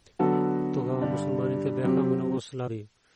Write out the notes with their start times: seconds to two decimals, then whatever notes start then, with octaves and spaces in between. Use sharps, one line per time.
0.19 D3 F#3 B3 F#4 A4
1.01 G2 D3 G3 D4 G4
1.84 C3 F#3 C4 G4